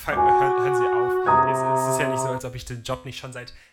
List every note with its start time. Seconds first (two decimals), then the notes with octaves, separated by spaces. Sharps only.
0.13 F#4 G#5 D6
1.26 C3 A#5 D#6 G#6